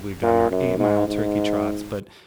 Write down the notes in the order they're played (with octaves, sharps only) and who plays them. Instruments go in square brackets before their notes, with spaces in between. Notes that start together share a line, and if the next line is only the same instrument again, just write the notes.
[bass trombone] A#2
F#2
G#2
G#2